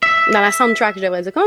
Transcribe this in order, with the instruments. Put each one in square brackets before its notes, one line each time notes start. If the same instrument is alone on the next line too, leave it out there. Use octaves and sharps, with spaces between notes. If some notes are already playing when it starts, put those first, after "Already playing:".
[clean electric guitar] E5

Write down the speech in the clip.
Dans la soundtrack, je devrais dire. Comment